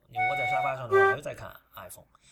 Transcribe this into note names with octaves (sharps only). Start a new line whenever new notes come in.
F#5
G4 D6